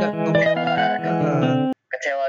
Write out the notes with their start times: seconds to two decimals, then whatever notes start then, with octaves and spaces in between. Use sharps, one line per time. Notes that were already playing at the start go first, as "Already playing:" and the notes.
Already playing: G#3
0.13 E3
0.35 E3 D5
0.46 D#5
0.56 B3 F5
0.67 F5
0.77 G#3 F#5
0.99 E3
1.21 D3
1.43 C4